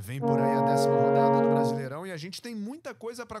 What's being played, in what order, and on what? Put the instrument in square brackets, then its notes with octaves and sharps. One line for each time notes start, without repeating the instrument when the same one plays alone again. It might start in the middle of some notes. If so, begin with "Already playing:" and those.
[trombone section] C#3 A#3